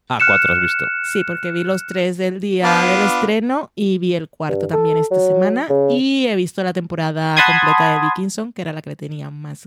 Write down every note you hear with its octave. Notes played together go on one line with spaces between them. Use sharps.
F6 F#6 C#7 E7
B3 D4 F4
G2
A4
F#3
C#3
F#5 A5 B5 C6 D#6 G#6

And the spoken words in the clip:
Ah, cuatro has visto. Sí, porque vi los tres del día del estreno y vi el cuarto también esta semana. Y he visto la temporada completa de Dickinson, que era la que le tenía más